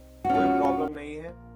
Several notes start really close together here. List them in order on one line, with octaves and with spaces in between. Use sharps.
F#4 C#4 F4